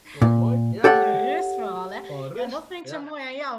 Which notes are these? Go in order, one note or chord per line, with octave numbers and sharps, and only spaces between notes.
A#2
G4 A4 C#5 F#5